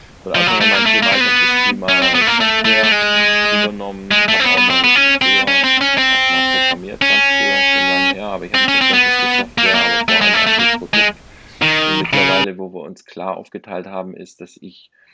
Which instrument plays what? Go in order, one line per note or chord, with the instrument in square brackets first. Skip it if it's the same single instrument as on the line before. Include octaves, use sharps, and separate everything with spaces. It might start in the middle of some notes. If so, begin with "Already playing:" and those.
[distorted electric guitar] F3
F#3
A3
A#3
A3
A#3
C4
B3
C#4
C4
B3
A3
A#3
A3
A3
A3
G#3
G#3
A3
C4
B3
B3
C4
B3
C#4
C4
C#4
C4
C#4
C4
C#4
C4
C#4
C4
B3
A#3
A3
A#3
A3
G#3
A3
A3
A#3
G#3
D#3
C#3